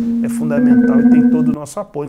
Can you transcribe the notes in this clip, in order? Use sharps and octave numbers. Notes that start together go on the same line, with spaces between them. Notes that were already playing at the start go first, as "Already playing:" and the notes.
Already playing: A#3
B3
A#3
A#3
B3
A#3